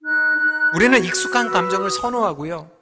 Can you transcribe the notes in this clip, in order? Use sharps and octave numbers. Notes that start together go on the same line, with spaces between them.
D#4 F#6
D#4
F#4 G#6
F#4 F#6
B4 E6
B4 D#6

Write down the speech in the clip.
우리는 익숙한 감정을 선호하고요.